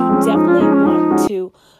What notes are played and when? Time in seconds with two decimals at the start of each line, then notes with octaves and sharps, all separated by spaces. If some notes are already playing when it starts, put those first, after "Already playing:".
Already playing: F3 C4
0.09 G#3 C#4
0.24 C#4
0.34 F3 D#4
0.47 F4
0.59 G#3 C#4 D#4
0.73 C#4
0.86 F3 D#4
1.10 G#3 C#4 F#4